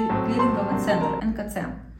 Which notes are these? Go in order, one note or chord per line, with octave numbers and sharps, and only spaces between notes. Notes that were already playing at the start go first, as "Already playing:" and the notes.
Already playing: A4 A5
A2 F#3 C4
C5 C6
C3 F#3 A#3 D4
A5
A#4 A#5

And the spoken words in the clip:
клиринговый центр, НКЦ.